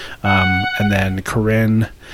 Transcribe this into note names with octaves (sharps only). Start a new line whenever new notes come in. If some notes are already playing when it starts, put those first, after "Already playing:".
F#5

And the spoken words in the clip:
um, and then Corinne